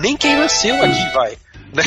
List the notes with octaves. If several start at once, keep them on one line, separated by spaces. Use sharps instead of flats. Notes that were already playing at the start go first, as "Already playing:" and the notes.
A4 B4 E5 G5 A5
E5 F#5 F#6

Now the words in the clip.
Nem quem nasceu aqui vai.